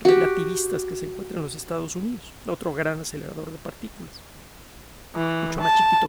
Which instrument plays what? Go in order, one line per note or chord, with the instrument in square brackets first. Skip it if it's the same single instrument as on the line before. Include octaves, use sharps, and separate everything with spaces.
[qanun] F#4 G4
[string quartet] E3
A5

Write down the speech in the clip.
relativistas que se encuentra en los Estados Unidos, otro gran acelerador de partículas. Mucho más chiquito